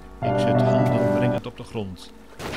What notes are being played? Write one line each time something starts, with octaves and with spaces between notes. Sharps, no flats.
B2 G3 D4 F5
F5
B2 G3 D4 E5
E5
E5
B2 G3 D4
B2